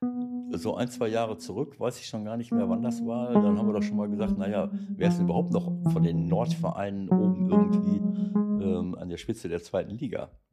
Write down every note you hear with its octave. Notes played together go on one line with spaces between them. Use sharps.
B3
A#3
G#3
G3
F3
E3
F#3
G#3
G#3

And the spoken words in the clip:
so ein, zwei Jahre zurück, weiß ich schon gar nicht mehr, wann das war, dann haben wir doch schon mal gesagt, naja, wer ist denn überhaupt noch von den Nordvereinen oben irgendwie ähm, an der Spitze der zweiten Liga?